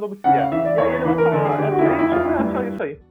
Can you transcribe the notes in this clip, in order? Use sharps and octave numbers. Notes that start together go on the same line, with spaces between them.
C#3 F#5
F5
E3 E5
D5
E2 C#5
B4
E3 B4
A#4
D3 A4
G#4
D3 G4
F#4
E4
F2 F4
E4
F2 F4
E4
G2